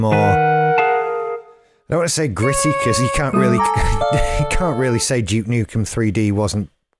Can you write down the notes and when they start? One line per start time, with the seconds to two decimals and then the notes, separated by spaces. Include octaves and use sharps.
0.12 D#3 A#4 B4 F#5
0.78 G#4 F5 A5
2.42 C#5 C#7
3.33 G3 A3 D#6
3.58 A4 G#5 A#5 D6
4.01 D5 F5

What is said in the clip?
more. I don't want to say gritty because you can't really, you can't really say Duke Nukem 3D wasn't,